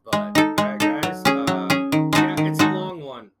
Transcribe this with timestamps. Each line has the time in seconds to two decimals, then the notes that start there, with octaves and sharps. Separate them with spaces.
0.13 G#3
0.35 D#4 A4
0.58 G#3
0.80 D#4 A4
1.03 F#3
1.25 C#4 G#4
1.47 F#3
1.70 C#4 G#4
1.92 D#3
2.13 G#3 D#4 F#4 A4
2.37 D#3
2.59 G#3 D#4 F#4 A4